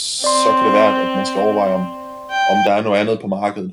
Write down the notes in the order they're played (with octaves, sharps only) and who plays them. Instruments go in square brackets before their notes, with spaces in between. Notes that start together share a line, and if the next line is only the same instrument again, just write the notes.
[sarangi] C4 [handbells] D5 C6
[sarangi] G5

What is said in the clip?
så kan det være, at man skal overveje, om, om der er noget andet på markedet.